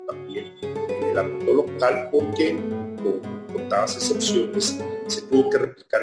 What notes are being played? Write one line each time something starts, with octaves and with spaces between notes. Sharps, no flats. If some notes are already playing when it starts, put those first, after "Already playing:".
Already playing: F#4
C#3
F#3
C#3 G#4
A4
F#3 B4
A4
C#3 F#4
F#3
C#3
F#3
A2 G#4
A4
E3 G#3 B3
A3
A2
E3 G#3
B2 G#3
F#3
B3
B2 B3
B3
F#3 B3
A3
B2 G#3
G#3 A3
C#4
B2 A4
G#3
B2 G#4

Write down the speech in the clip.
también en el ámbito local, porque con contadas excepciones se tuvo que replicar